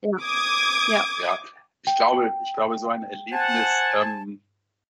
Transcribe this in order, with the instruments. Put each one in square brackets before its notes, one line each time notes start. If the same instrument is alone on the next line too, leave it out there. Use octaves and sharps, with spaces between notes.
[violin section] D6 D#6 G#6
[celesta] G5
[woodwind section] C5 G#5 A5 [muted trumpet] F#5